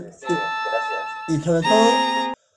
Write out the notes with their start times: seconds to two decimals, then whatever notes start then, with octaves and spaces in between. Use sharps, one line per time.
0.24 A5 E6
1.63 A#3 C4 G#4 A#5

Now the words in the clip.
y, y sobre todo